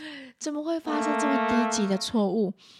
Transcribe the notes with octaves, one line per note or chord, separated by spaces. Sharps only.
A3 A#3